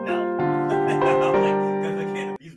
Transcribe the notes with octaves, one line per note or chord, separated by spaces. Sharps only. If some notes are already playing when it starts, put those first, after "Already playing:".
Already playing: G3 A#3 C5
F4
D3 F4
G4
D3
G4 C5
G3 A#4 D5